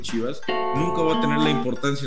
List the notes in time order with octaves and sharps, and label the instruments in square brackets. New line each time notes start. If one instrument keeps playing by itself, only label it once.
[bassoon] A3 [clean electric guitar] F#4 C5 F5
[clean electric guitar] A#3
[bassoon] G4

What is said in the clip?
Chivas, nunca voy a tener la importancia